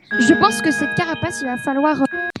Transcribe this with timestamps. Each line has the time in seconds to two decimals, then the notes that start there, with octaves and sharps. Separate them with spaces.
0.11 G#3 G#6
0.18 A#3
0.26 G#3
0.45 G#3 D#7 G7
0.78 D#4 G#6
1.11 D#7 G7
1.45 G#6
1.78 D#7 G7
2.11 F4 G#6